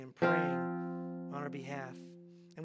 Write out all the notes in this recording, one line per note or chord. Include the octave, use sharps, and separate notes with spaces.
F3 C4 F4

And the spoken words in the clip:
and praying on our behalf. And